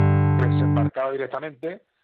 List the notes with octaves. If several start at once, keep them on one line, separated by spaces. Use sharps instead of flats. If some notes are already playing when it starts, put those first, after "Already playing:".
Already playing: G2 D3